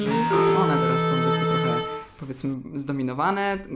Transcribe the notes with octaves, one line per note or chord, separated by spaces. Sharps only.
E3 A#5
D#4 F4 G4 A4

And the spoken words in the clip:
Że o- to one teraz chcą być te trochę, powiedzmy, zdominowane,